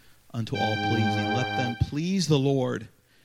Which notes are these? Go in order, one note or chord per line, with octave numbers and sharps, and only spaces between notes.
G#2 G5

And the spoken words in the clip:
unto all pleasing. Let them please the Lord